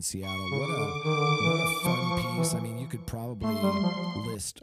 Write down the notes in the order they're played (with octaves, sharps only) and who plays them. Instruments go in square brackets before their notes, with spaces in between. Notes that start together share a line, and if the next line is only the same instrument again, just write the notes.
[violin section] C#6
[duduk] C#3
[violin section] D6
[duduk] D3
[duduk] D#3 [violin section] D6
[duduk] D3
D#3
E3
[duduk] F3 [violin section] C#6
[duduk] F3
E3
[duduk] A3 [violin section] C6
[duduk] G3
F3